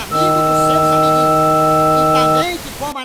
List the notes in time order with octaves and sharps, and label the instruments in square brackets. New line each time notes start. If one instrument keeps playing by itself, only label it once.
[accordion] D#3 E6